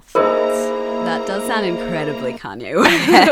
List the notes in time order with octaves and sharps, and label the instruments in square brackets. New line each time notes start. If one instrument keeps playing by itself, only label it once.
[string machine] A#3 A#5 [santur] D#4 E4 [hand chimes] G#4 C5 [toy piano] A#4